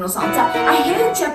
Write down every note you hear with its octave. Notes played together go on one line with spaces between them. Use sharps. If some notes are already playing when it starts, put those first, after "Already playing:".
B2 F#3 B3 E4 F#5
A#2 A#3 E4 A#4
G2 E3 G3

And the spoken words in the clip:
noe sånt. Så jeg hele tida